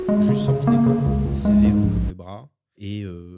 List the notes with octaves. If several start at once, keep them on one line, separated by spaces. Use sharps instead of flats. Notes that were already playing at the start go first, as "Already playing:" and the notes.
Already playing: F#4
G#3
C#3
C#3
A#3
C#3
C#2
C#2
G#3
G#2
A#1